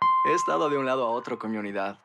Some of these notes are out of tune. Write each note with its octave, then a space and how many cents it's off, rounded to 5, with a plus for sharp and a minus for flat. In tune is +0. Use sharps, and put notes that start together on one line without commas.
C6 -5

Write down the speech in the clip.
He estado de un lado a otro con mi unidad.